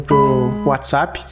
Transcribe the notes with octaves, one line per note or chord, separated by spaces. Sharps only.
G#3 B5